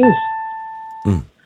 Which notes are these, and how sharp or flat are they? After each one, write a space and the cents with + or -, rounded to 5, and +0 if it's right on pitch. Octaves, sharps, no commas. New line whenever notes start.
A5 +10